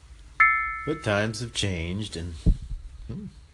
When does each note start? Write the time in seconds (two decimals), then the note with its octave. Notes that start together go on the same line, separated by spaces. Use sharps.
0.40 E6 A6 C7 C#7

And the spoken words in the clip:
But times have changed, and hmm,